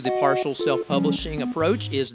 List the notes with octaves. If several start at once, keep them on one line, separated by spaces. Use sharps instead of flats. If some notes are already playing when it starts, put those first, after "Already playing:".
F#4 D#5 F#5
F4 A4
F3 G3 C#4
A1
B3
G#2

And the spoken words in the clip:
the partial self publishing approach is